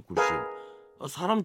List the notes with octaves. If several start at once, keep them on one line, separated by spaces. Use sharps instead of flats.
G#4 A#4 B4 F5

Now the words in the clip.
굴신. 어, 사람